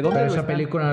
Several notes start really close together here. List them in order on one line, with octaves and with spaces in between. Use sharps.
A#4 E5 G5 F5